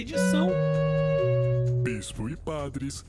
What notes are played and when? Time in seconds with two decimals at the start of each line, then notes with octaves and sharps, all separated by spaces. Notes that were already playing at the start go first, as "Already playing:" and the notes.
0.14 F#3 B4
0.50 D#3 C#5
1.20 B2